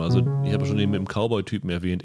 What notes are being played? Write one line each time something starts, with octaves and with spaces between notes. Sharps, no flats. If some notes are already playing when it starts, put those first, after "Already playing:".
B2
C#3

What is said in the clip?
Also ich habe schon eben im Cowboy-Typen erwähnt.